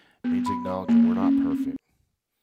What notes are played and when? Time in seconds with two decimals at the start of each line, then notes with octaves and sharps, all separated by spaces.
0.24 B3
0.46 B5
0.66 C#5
0.89 A#3
1.22 C#4
1.50 C4